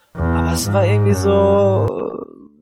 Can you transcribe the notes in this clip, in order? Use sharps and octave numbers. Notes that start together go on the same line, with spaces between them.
E2
G#2
F#2
G#2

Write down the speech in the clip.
Aber es war irgendwie so